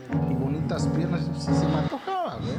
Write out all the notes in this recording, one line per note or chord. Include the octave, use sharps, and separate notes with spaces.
E2 D3 A#3 C#4
E2 D3 A#3 C#4
E2 D3 A#3 C#4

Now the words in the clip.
Y bonitas piernas. Sí, se me antojaba, güey.